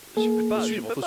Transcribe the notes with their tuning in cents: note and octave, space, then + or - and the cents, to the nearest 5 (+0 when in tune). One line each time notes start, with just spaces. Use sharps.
A#3 -5 G#4 +40